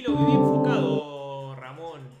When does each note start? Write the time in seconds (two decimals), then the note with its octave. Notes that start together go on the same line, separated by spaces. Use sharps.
0.08 D4
0.14 C#3
0.21 D3
0.28 C4
0.34 G3